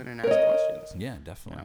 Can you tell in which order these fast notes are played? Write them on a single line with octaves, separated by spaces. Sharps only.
A#4 C#5 D#5